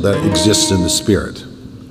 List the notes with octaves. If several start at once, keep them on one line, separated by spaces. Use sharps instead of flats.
D3
E3
D#4